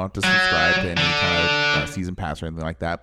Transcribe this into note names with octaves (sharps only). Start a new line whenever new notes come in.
F#3
D3